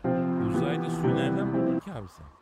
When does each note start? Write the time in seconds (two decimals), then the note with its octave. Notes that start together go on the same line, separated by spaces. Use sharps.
0.04 C3 F3 C4 F4
0.54 E3 B3 E4 G4
1.04 C3 G3 B3 E4 B4
1.53 F3 C4 E4